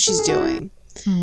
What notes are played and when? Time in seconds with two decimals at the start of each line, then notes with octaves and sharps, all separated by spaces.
0.07 A4
0.18 G#4
0.29 F#4
0.40 E4